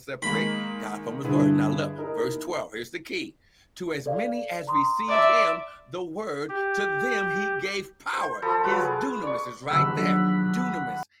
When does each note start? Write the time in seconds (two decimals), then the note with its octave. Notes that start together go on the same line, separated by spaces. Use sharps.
0.22 D#3 G#3 A#3 B5
1.24 G2 D3 E4 G#4 B4
1.98 D#4 A#4
4.06 A4 D5 F5
4.67 A#5 C6 D#6
5.09 D5 E5
6.49 G4
8.13 C5
8.42 F3 A4 B5 D#6
8.64 F#3 F4 B4 D6
8.78 G#4
9.22 D5 C#6
9.71 A#1 D#2 F3 F#5 B5 E6
9.96 F#3 D4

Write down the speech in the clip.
separate God from his word. Now look, verse 12, here's the key. To as many as received him, the word, to them he gave power. His dunamis is right there. Dunamis,